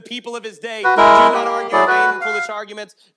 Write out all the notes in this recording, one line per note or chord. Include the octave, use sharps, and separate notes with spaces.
F#4 B4
G#3 E4 A#4
A#3 G4
F#3 E4 G#4 D5
F#4 B4
F5